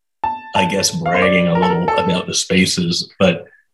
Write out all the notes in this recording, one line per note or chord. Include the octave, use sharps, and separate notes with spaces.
A5
A5
F5
C5
D5
A#4
A4
A#4
A4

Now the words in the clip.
I guess, bragging a little about the spaces, but